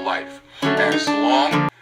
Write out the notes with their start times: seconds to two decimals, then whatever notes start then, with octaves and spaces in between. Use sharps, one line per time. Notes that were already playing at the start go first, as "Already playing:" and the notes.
Already playing: C#4
0.62 D3 F#3 A3 C#4
0.77 D4
0.92 D#4
1.07 D4
1.51 D3 F3 A#3